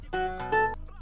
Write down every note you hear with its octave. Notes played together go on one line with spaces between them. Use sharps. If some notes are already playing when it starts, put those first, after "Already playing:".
F#3 F#4
B2
A4